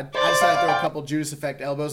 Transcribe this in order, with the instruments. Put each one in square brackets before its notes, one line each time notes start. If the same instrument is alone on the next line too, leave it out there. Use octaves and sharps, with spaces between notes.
[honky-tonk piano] C5 [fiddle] D5
[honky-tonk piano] C5
F5
F5
G5